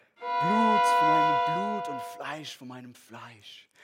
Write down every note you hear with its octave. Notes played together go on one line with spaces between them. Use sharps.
B4 F5